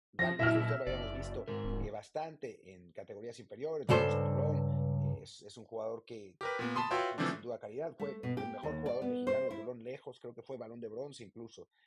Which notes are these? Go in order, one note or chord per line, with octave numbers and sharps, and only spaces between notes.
F3 A#6
A#2 F#3 E4 D#5 E5 F6
F#1 D5
G#2 A#4
D1
C#2 G2 A4 C5
G4 A#4 B4
A#2 B3
A5 B5 C6 D#6
F4 F#4 B4 C#5 E5 G5
C#3 E3 F3 A3 C4 D4
A3
B2
G4
D#2
D5
B3
C5
E4